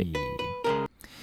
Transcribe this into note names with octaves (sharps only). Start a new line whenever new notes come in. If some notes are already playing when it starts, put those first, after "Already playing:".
B4
B4
C#3 G#3 A#4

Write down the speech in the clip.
Y,